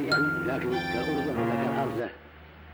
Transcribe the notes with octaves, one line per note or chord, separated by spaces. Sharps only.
F2 D#3 F6
G5 A6
A#2 C#3 A#3 F4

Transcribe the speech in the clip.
لكن كالأرزة ولا كالأرزة؟